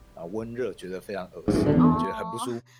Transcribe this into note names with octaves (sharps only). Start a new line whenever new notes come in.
G#2
F#2
G#2
D3
E2